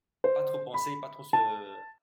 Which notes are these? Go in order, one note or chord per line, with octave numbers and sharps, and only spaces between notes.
C5
B5
A5